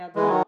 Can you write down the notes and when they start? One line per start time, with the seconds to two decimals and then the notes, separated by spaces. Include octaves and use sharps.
0.15 E3 G#3
0.28 D#3 F#3